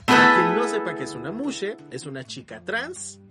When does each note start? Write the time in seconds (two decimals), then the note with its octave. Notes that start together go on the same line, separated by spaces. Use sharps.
0.08 A3 B3 E4 G#4 A4 B4